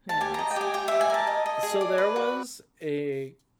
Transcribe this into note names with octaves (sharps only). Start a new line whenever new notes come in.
A5
G4 G#5
D#5 A#5
G5
G4 G#5
G4 G5
G4 E5
G#5
A#4 A5
D#5
D#5
G#4
D5
B4
F#4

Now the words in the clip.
Who knows? so there was a